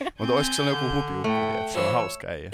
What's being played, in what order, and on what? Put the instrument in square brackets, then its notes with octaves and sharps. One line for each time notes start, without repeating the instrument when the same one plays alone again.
[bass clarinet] C4 [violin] G#5 G6
[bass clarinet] D3
[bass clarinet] A2 [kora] A3 [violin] F#5 G5
[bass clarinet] E3 [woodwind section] F3 [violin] C#5 E6